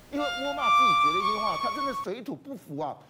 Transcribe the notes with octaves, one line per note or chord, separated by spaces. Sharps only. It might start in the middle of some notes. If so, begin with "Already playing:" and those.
F5
D6
C#6